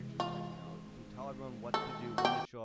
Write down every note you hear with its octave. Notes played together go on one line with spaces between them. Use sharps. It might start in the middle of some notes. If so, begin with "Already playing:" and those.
Already playing: C3 E3 G#3
F4
D#3 G#3 C4
A4
F#4
G4